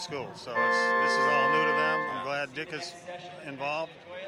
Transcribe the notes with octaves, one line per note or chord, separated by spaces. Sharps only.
A#3 C5 A5 C6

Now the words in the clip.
school, so it's this is all new to them. I'm glad Ditka's involved.